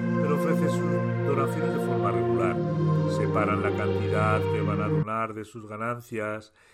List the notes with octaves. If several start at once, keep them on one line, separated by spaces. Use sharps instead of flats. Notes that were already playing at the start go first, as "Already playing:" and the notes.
Already playing: A#2 F3 C5
A#2
F3
C5
A#2 F3 A#4
F4
A#2 F3
G2 D#3 C5
A#4
G2 F3 G4
A#4
G2 D#3 A#4
G2 D#3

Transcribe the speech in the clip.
pero ofrece sus donaciones de forma regular. Separan la cantidad que van a donar de sus ganancias